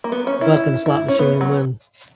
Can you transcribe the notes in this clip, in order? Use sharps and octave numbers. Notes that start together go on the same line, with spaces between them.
A#3
B3
C#4
E4
E4
C#4
B3
F#3